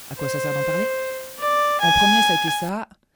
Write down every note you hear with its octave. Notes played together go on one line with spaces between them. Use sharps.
C5
D5
G#5